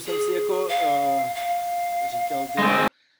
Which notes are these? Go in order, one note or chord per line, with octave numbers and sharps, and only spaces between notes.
G#4
F5
F5
G#3 C4